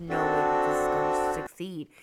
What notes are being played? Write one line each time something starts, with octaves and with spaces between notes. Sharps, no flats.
C4 D4 F#4 A4